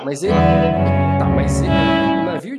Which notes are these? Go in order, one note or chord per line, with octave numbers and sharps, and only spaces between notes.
E2 D3 G3 B3 E4
F#2 C#3 F#3 C#4
D2 C#3 F#3
A2 G3 C#4 E4